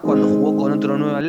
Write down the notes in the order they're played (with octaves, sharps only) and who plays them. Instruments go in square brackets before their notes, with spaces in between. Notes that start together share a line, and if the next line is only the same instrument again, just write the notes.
[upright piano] D#3 G#3 C4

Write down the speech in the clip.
cuando jugó con otro 9 al